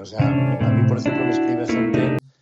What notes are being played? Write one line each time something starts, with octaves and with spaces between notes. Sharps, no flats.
C3 C#4 D4
A2 C3 C4
D4 E4 F#4
A3 A#3 E4
C3 A3 D4 D#4 G4 A#4